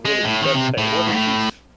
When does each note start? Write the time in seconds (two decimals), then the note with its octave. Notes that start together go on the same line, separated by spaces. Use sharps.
0.05 G#3
0.24 A2
0.42 D#3
0.54 C3
0.78 A2
1.07 G#2
1.14 A2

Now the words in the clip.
really be devastating. What if she's